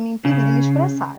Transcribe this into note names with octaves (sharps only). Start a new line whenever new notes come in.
C#3